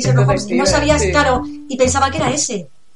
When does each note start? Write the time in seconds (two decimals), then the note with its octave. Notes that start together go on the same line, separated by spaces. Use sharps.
0.04 C3
0.31 G#3
0.67 A#1
0.90 D#2
1.35 D4
1.85 F2